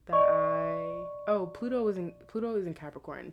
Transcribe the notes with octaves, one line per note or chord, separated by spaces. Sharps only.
D5 D#5 C#6